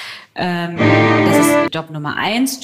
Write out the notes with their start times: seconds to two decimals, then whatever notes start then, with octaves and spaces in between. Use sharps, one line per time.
0.78 A2 D3 D#4 F4 G4
1.31 D4 E4